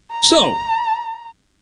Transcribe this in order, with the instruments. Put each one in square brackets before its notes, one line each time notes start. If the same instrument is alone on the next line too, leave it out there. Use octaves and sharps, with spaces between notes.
[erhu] A#5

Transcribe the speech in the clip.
So,